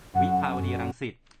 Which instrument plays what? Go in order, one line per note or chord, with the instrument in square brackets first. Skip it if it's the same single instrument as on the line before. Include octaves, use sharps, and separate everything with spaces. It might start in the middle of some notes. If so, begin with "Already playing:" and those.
[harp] F#2 F#3 C#4 F#4 A4 [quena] F#5
[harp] F#2 F#3 C#4 F#4 A4